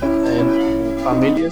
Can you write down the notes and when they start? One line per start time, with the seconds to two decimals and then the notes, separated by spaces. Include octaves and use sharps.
0.02 C#4 E4
0.38 C#4 E4
1.11 C4 D#4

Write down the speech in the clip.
en mi familia